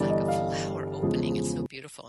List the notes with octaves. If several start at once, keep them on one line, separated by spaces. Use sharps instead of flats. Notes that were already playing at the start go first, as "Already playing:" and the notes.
Already playing: G1 G2 E3 G3 D5
D#5
F5
E2 C#3 F3 G#3